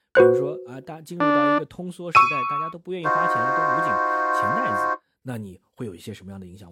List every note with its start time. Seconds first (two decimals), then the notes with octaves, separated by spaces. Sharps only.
0.15 F#4 B4 C5 F#6
1.20 D4
2.15 C#6 E6 D#7
3.04 D#4 F4 F#4 C5